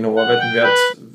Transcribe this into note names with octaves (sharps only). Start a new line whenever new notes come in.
F#5
G5
B4